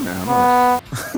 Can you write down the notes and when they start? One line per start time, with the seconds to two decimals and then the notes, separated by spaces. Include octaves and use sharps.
0.27 B3